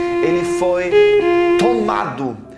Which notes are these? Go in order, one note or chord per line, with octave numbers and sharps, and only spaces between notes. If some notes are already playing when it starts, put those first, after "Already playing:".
Already playing: F4
G#4
F4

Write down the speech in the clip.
ele foi tomado